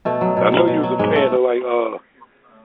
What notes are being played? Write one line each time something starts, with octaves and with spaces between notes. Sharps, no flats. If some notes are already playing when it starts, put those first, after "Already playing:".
B2 A3
F#3
B2
F#3
B2
F#3
G#2 G#3
A3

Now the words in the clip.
I know you was a fan of like uh